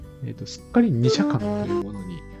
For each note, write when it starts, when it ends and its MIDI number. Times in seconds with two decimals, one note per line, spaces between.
1.04 1.13 69
1.16 1.33 62
1.39 1.66 56
1.67 1.79 65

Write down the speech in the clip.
えーと、すっかり2社間というものに